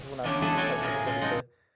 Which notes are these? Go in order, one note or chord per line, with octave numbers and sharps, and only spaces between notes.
D3 E3 A#3 B3 C#4 G4
E4 G#4 A4 B4 E5 F#5
A3 F#4 C#5 D5 G5 G#5
A2 C#3 F3 G#4 A#4 G#5
C#3 F4
F3 C4 D#4 F#5